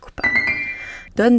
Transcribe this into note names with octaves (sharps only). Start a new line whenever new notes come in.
B6
C7
D7